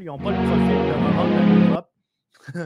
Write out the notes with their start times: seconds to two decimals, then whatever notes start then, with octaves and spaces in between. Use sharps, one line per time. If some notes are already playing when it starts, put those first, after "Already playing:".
0.16 E2 C#3 F#3 A#3
0.90 G#2 F3 G#3 B3